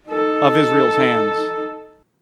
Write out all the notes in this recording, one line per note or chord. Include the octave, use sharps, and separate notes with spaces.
D#4 A4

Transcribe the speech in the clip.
of Israel's hands.